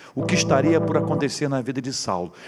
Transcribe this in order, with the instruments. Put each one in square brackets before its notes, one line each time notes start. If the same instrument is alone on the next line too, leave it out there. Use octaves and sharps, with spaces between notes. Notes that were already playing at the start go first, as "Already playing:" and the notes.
[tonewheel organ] A2 E3 G3